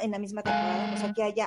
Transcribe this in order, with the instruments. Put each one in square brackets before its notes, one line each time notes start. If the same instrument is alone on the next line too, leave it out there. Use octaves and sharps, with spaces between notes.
[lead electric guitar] G#3 A4 [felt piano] F5 G#5 F#6